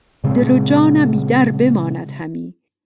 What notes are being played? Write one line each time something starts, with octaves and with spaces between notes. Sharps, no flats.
A#2 C#3 G#3 C4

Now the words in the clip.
دل و جانم ایدر بماند همی